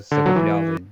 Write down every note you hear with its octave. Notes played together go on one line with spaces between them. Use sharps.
D3
F#3
E3